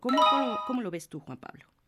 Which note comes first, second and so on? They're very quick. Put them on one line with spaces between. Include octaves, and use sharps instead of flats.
E6 D#5 B5 D#6 G#5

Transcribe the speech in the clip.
¿Cómo, cómo, cómo lo ves tú, Juan Pablo?